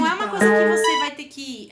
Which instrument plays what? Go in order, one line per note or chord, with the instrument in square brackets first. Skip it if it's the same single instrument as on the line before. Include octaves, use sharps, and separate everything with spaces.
[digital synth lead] G#3 [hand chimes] A4 G#6 A#6
[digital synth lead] B5